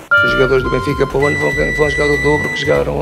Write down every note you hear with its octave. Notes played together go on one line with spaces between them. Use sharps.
D5 F6
C6
B6